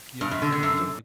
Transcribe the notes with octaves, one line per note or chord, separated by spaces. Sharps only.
G2
F#2
D3
D3
F#2